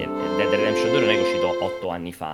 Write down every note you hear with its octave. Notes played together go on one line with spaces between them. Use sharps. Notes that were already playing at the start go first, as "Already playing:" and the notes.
Already playing: C3 G3 D4 A4
C5
A3 C4 F4 A4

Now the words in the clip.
Red Dead Redemption 2 non è che è uscito 8 anni fa.